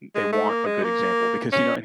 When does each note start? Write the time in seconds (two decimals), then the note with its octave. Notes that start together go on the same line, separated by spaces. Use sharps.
0.15 G#3
0.32 A3
0.49 A#3
0.66 G#3
0.84 A#3
1.52 C#4